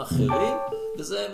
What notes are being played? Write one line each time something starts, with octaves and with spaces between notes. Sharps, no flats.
E2 C3
C#5 G5 A5 D6
A4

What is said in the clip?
אחרים, וזה